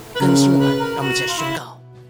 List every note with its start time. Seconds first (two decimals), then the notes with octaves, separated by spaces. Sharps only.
0.15 B4
0.20 C#3 A#4
0.40 A#4
0.59 B4
0.79 A#4
0.98 F#4
1.28 F4
1.37 E4